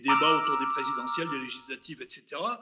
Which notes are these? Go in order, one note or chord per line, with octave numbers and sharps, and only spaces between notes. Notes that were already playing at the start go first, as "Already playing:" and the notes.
A#5 D6 E6 F6